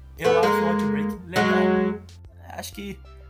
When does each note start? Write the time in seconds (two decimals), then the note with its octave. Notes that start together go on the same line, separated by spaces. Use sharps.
0.24 A3 B3
0.43 G#3 A#3
1.36 F#3 G#3